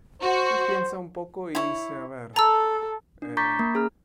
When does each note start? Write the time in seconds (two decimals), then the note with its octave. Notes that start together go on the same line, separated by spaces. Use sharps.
0.22 F#4 C5
1.55 E4 C#5
2.36 A4 A5 A#5 E6
3.22 D4
3.37 A#5 C#6 D6 G6 A6 B6
3.59 A#3
3.74 C#4 G#4 A#5 F6